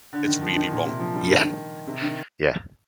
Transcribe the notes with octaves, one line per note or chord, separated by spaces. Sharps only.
D3
D#3
F3
D#3
A#2
C3
F3
G3
D#3
D#3
C3
D#3